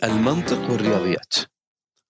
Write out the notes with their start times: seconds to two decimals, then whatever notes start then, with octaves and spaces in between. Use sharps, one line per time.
0.09 F2 A#2 A3 D#4
0.23 E2 A#2
0.46 C3 E3 G3 C#4
0.86 F3 F#3 B4 D#5 D#6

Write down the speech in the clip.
المنطق والرياضيات.